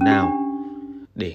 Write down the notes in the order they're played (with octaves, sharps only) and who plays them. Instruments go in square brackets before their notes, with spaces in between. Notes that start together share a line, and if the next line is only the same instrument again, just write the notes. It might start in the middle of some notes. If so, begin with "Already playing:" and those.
[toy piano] C#4
G4
D4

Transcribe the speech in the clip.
nào để